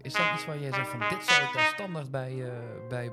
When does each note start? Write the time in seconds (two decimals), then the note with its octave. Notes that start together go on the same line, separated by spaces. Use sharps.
0.15 G#3
0.72 G3
1.01 G#3
1.28 B3
1.57 D#4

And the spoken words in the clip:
Is dan iets waar jij zegt van dit zou ik daar standaard bij, eh, bij,